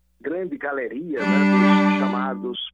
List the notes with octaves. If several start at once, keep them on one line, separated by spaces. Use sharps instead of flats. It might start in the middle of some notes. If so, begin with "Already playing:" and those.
G3 D4